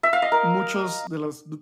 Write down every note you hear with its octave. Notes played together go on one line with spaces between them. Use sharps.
E5
F5
D#5
A#4